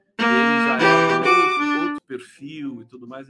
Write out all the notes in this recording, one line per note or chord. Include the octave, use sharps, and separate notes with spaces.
A#3
E3 G4
F#4 D6
D4